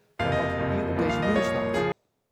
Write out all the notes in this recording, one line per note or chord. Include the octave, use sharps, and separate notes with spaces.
F#1 F2 C3 F5
D#5
F#1 F2 C3
C2 A#2 F3
F5
D#5
C2 A#2 F3 C#5
C#3 F3 G#4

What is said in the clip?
van wat hier op deze muur staat.